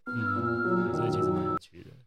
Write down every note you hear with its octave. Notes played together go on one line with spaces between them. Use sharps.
B3 F6
E6
A#2
F6
F#3 E6
D#3 E6
F#3